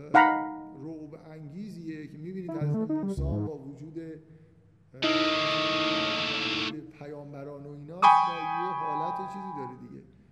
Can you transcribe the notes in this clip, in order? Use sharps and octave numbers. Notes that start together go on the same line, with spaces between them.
D#4 F5 F#5 A#5 B5
E4
D3
A3
D#4
G3
C#2
G#2
A3 A#3 D#4 E4 D#5
G5 G#5 B5 C#6 D#6